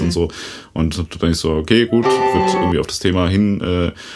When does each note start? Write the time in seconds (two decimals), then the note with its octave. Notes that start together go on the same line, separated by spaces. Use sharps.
1.89 E5
2.02 B2 C4 G4 A5
2.20 A5
2.54 C#5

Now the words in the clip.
Mhm. und so. Und du denkst so, okay, gut, wird irgendwie auf das Thema hin äh,